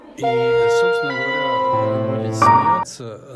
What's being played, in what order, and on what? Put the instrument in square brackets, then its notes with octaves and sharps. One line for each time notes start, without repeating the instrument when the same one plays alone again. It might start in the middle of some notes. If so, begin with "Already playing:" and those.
[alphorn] A#4 [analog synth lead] F5
[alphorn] C4 [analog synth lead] B5
[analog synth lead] A2
[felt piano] A#5 D6